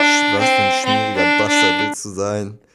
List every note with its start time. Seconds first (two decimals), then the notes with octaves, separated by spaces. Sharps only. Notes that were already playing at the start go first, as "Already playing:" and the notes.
Already playing: D4
0.39 C4
0.85 C4
1.16 D4
1.47 D4